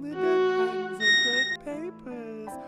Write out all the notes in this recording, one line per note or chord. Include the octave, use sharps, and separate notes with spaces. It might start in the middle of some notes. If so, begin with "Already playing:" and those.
F#4
A#6